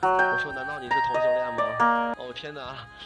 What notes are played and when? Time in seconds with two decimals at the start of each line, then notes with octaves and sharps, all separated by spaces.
0.03 F#3
0.19 G5
0.91 A#5
1.14 D#5
1.58 D5
1.80 A#3